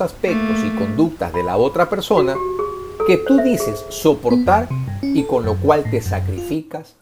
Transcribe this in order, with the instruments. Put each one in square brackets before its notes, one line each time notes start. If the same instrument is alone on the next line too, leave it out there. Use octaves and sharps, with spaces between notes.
[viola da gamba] A3 A#3
[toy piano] B5
F#4
G4
G#4
A4
C5
E5
G#4
[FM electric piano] B3
F2
C3
G2
C#4
A4
F#2
D#5
A2
F#2
F4